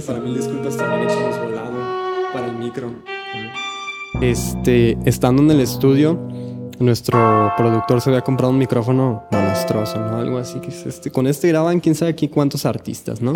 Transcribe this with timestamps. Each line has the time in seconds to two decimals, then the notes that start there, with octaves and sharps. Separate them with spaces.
0.19 C3 A#3 G#4
0.79 F3 G#4 D5 D#5 A#5 F6
1.73 F#4
3.07 G4
3.54 D6
4.14 B1 A2 F3
5.50 G2 B2
7.12 A4 C5 F5 C#6
9.32 F3 E5